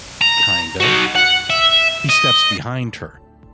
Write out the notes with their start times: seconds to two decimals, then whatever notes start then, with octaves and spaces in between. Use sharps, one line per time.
0.21 A#5
0.80 D#4 F#4
1.15 F#5
1.50 E5
2.10 D#5